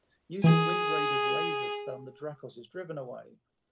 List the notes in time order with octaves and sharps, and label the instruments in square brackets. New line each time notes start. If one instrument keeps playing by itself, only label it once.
[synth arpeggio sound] E3 [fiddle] G#4